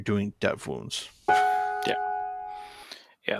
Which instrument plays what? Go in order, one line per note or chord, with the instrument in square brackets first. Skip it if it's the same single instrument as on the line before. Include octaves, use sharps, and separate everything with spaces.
[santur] G#4 F#5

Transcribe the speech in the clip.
doing dev wounds? Yeah. Yeah,